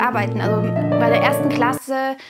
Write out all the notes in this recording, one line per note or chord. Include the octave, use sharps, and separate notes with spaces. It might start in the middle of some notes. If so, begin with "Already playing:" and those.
Already playing: A3 C4
A#2
F3 D#5
D#5
D3 E5
D5
A3 C#5
D3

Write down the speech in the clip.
arbeiten. Also bei der ersten Klasse